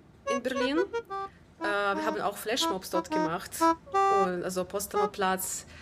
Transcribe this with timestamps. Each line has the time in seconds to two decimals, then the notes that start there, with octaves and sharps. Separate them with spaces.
0.27 C#5
0.55 C#5
0.60 B4
0.77 B4
0.93 A#4
1.10 G4
1.61 E4
1.94 D#4
2.61 E4
2.94 E4
3.11 D#4
3.61 E4
3.94 G4
4.95 G#4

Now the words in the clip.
in Berlin. Äh, wir haben auch Flashmobs dort gemacht. Und also Potsdamer Platz,